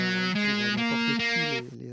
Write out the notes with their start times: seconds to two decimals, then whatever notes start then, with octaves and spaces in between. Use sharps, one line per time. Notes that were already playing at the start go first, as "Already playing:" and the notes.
Already playing: F#3
0.36 G#3
0.78 A#3
1.19 A#3